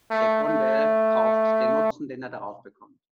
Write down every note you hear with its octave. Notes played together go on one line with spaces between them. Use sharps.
A3
A3